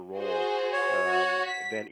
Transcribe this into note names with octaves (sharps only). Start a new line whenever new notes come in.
F#4 G#4 C5
C#5
F#4
B6